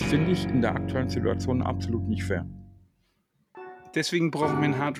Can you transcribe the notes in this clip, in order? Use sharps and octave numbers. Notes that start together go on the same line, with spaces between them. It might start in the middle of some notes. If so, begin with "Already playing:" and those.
F#1 F#2 A#2 E3
F#4 A5
D2 G#2 C3 D4 E4 F#4 G#4 F#5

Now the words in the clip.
finde ich in der aktuellen Situation absolut nicht fair. Deswegen brauchen wir ein Hard